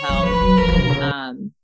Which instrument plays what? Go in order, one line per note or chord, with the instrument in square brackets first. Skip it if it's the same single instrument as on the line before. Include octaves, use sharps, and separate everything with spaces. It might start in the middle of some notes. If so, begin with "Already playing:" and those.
Already playing: [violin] C#5
[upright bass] F3
[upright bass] F3 [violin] B4
[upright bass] F#3
[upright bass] F3 [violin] A#4
[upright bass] F3
B2
C#3